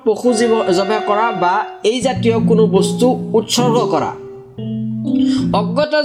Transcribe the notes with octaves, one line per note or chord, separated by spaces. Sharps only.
F#4 F5
F#3
A#2
F3
G#4
D#4
D3 F3 G3 A3 D#4
G4
B2 A3
B3 C4 D4
A#2 F3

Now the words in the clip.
পশু জীৱ জবে কৰা বা এই জাতীয় কোনো বস্তু উৎসৰ্গ কৰা। অজ্ঞতা